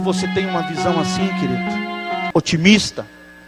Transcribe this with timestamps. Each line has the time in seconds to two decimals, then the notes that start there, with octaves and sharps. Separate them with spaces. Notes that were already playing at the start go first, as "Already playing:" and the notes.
Already playing: F#3
0.17 G#4 G#5
0.47 F#4 F#5
0.76 F#3 F#4 F#5
1.21 F4 F5
1.67 G#3
2.11 F#3